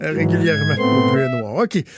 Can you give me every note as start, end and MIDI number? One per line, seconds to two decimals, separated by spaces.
0.13 0.41 44
0.13 0.41 52
0.13 0.41 54
0.45 0.75 44
0.45 0.75 92
0.78 1.14 45
0.78 1.14 57
0.78 1.14 59
0.78 1.14 60
0.78 1.14 84
1.14 1.39 76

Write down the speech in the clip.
euh, régulièrement au bleu et noir. OK.